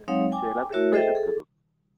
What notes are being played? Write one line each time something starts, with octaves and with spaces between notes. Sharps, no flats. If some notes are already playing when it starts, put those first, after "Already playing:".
F#3 G#3 C4 D#4 C#5 F5
G5 G#5 D6
A3 E4 F#4 A#4 C#5 E5
G#4 A4 C5 D#5 E5 G5
G#4 A4